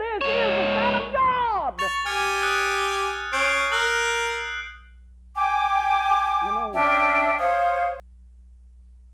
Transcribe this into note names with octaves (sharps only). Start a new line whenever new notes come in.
G#2 C#5
C#6 A6 F7
G4 G#5 F6 G#6 C#7
D#6 F#6 C#7
C#4 G6 C7 D7
A#4 E6 F#6 F#7
G5 G#5 D6
C#4 D4 E5 G5
C5 C#5 F5 D#6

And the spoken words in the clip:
This is the Son of God. You know,